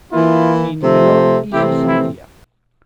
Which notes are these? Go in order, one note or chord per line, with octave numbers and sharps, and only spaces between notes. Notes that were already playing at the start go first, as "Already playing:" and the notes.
E3 A#3 E4 F4
C3 F3 A3 C4
C3 E3 A3 C4 E4 G4
E4